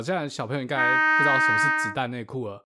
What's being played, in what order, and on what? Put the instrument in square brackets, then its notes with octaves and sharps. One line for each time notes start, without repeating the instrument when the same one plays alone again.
[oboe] D#4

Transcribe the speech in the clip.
现在小朋友应该不知道什么是子弹内裤了。